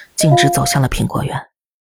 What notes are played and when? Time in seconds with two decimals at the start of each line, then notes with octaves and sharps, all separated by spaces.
0.21 D#5
0.31 F4 F5